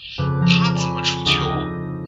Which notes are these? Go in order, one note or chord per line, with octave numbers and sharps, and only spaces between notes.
F2 C#3 B4 D6 F#6 G6
F3 A#5 G6
D5 G#5 B5 C#6
D2 C#3 D#5 D6 D#6 G6
D#4 A4 D#5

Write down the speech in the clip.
他怎么出球，